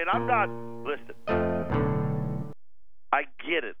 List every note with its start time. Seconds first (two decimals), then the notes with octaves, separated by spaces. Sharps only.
0.13 A#2
1.28 F2 F3 A3 D#5
1.70 B1 A2 D3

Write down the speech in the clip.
And I'm not listen. I get it.